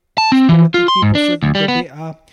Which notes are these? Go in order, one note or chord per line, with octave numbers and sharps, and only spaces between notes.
A5
C4
E3
F4
C6
G#2
D4
D2
G3
B3